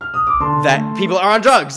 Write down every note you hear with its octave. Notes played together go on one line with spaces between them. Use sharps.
F6
D#6
D6
D3 A5 C6
A3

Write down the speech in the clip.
that people are on drugs.